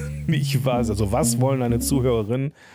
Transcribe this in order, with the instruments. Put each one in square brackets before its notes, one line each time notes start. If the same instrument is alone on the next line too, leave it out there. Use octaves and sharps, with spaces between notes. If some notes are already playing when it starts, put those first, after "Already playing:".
Already playing: [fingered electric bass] D2
C#3
B3
C#2 A#3
B2 A#3
C#2 B3
C#4
B3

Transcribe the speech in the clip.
ich weiß, also was wollen deine Zuhörerinnen